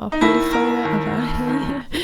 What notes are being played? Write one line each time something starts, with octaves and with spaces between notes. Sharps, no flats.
D#4
D#2 D#3 E4
A#4
D#2 D#3
D#2 D#3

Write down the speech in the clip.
auch jede Folge, aber hey.